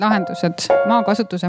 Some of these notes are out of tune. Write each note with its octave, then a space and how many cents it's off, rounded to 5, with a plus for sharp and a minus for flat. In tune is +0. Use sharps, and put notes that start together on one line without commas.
C5 +0 F5 -15
C#5 +0 F5 +0